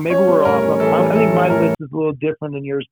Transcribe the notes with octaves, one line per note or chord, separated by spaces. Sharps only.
C#4 C#5
G3
A2 A#4
C#4
E3 A4
G3
E3 A4
C#4
A2 A#4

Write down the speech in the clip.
Maybe we're off. I'm, I think my list is a little different than yours.